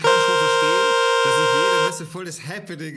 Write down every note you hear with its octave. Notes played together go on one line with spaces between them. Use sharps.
A#4 C5